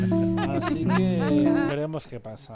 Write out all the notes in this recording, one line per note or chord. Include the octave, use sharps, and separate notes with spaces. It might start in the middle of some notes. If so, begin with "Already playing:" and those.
Already playing: A2 F#3
E4
B2 F#3
D4
E4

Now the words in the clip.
Así que veremos qué pasa.